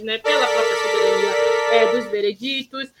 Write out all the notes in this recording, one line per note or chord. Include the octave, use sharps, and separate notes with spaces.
A4 A#4 D5 B6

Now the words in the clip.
né, pela própria soberania é, dos vereditos.